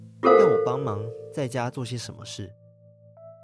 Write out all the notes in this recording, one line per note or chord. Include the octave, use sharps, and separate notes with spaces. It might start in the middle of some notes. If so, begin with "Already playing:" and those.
F4 G4 A4 A#4 C5 F5